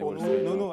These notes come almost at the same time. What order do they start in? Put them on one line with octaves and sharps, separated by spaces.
A3 C5 G4